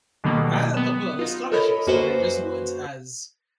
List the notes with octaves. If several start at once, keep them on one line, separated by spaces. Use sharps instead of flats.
B2 D3 D#3 F#3 G3 A#3
B3 E7
D#4 F4
A4 A#4 C#5 D#5 B5
F#2 A#3 F#4 B4 C5